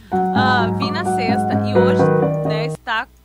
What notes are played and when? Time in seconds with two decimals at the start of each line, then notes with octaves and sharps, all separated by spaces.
0.12 F#3 F#5
0.36 G#2 G#5
0.48 B5
0.58 F#3 A#5
0.82 G#2 D6
1.05 F#3 F#5
1.28 G#2 F#5
1.52 G#2
1.75 F#3 B4
1.99 D#3 B4
2.22 D#3 D5
2.45 D#3 D#5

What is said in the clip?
Ah, vim na sexta e hoje, né, está